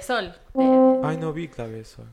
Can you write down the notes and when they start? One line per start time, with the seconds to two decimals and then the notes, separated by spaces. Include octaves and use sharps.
0.57 C4